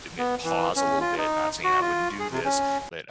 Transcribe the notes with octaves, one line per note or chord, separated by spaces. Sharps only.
B3
E3
C#4
F4
D#4
F#4
F4
G#4
C3
C#4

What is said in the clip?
to admit, pause a little bit. Not saying I wouldn't do this, but